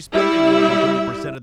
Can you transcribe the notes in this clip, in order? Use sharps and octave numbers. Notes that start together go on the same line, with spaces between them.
G3 E4 E5